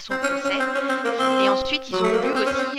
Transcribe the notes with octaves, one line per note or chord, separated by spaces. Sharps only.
C4
C#4
C#4
C4
C#4
C4
A#3
C4
F#3
A3
A#3
C4
C4
C#4
C4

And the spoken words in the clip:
son procès. Et ensuite ils ont voulu aussi,